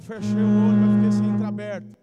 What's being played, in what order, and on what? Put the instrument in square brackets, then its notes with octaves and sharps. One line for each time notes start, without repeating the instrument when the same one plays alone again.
[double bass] A#2 G#3